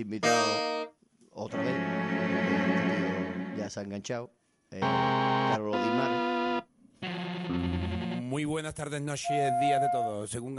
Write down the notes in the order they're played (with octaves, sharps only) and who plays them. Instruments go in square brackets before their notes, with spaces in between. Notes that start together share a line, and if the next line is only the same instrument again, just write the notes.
[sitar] A#3 D#4
[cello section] G#2 F3 F#3 A3 C#4
[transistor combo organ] C3 G#3 A#4 G5 C#6
B3 F4
[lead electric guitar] F3 F#3
[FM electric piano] F2
[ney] F5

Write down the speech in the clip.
invitado otra vez, porque este tío ya se ha enganchado, eh, Carlos Dimares. Muy buenas tardes, noches, días de todo, según